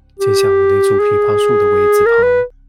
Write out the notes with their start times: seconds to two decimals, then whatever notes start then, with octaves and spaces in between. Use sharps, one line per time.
0.19 G4
1.00 G#4
2.06 A#4
2.23 B4